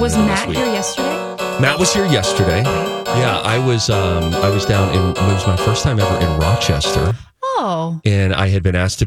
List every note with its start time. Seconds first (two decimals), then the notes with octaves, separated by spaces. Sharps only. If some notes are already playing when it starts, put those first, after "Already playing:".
Already playing: F#5
0.13 D3 A#3 C#4
0.55 A#2 A#3 C#4 G5
0.65 F#5
0.75 F#5
0.87 G5
0.97 A#2 F#3 B3 F#5
1.11 E5
1.38 D3 F#3 B3 E5
1.53 E5
1.66 D5
1.80 A#2 A#3 C#4 E5
1.95 F#5
2.08 F#5
2.23 A#2 G3 C#4 G5
2.37 F#5
2.50 F#5
2.65 C#3 E3 G3 A#3 E5
2.86 G5
3.06 A#2 A#3 C#4 F#5
3.27 E5
3.49 E3 B3
3.91 D3 G3 A#3
4.22 G5
4.32 B2 G3 B3 F#5
4.42 D5
4.52 E5
4.63 F#5
4.73 B2 A#3 C#4 E5
4.95 G4
5.16 B2 A#3 C#4 E4
5.29 E4
5.43 D4
5.57 E3 A#3 C#4 G4
6.00 A#2 F#3 A#3 C#4 C#5
6.21 C#5
6.41 A#2 A#3 C#4 B4
6.63 B4
6.84 C#3 G3 B3
6.94 B4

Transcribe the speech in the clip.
was Matt here yesterday? Matt was here yesterday. Okay, great. Yeah, I was. Um, I was down in. It was my first time ever in Rochester, Oh, and I had been asked to